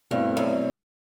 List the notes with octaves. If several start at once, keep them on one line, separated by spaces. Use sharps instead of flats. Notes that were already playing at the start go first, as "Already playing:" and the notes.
G2 B2 A3 C4 E4
F#2